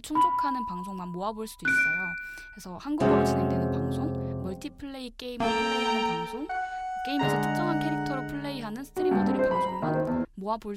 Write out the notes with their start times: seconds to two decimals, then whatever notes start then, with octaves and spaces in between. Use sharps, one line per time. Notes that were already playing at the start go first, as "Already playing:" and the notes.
0.15 B5
1.65 F#6 D7
3.00 F2 C3 G#3 C#4 F#4
5.40 A#3 A4 G5 A#5
6.50 F#5
7.19 D3 G#3 A#5
8.97 F#4
9.11 G2
9.27 C4
9.39 C5
9.51 B5
9.66 A#5
9.82 D#3
9.94 C5
10.07 E2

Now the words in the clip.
충족하는 방송만 모아볼 수도 있어요. 그래서 한국어로 진행되는 방송, 멀티플레이 게임을 플레이하는 방송, 뭐 게임에서 특정한 캐릭터로 플레이하는 스트리머들의 방송만 모아볼